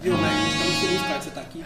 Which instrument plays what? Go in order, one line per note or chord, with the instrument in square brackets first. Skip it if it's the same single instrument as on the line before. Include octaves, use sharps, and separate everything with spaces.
[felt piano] G#1 D#2 A#2 [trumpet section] C#4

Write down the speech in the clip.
Viu? Mas a gente tá muito feliz, cara, que você tá aqui.